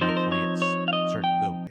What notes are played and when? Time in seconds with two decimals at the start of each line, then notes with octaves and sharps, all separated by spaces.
0.01 F3 C4 D#4 C5
0.09 A#4
0.17 C5
0.32 C#5
0.62 C#5
0.88 F5
0.93 D#5
1.24 G5